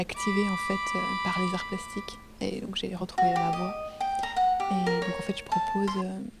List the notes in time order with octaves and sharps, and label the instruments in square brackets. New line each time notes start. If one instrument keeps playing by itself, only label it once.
[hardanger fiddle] B5 D6
[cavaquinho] F#4
G4
D#5
G5
A#5
F#5
G4
A#4
C#5
A5
C6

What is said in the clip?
activé en fait euh, par les arts plastiques. Et donc j'ai retrouvé ma voix. Et donc en fait, je propose euh,